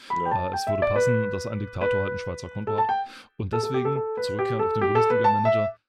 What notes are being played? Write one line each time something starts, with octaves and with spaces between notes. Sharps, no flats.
B5
G5
A5
G5
E5
D5
B4
B4
A4
A5
G5
A4
A4
G4
A4
A4
B4
G4
A4
G4
A4
B4
A5
E5